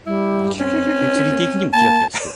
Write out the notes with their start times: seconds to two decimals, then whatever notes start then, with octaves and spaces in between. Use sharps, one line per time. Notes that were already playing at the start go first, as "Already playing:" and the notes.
0.07 G3 E4
0.60 C4 C#4
1.73 A#3 A5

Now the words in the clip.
物理的にもキラキラしてる。